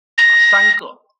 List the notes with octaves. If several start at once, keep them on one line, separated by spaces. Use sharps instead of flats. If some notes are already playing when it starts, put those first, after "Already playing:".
A#6